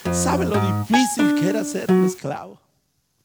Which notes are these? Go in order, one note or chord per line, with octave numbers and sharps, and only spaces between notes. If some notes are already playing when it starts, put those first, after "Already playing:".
F2
G#2
G#5
D4
F#3